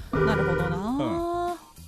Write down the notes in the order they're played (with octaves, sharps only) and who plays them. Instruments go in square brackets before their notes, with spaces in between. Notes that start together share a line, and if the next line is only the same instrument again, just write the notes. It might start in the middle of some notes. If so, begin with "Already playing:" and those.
[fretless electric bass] E1 D#3 C4 [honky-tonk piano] G4 G#4 D6 [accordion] A#4 B4